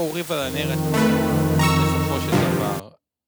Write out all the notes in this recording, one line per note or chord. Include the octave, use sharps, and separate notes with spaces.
F2 D#3
A3 B4
A#5 C#6 E6
G2 C3 F3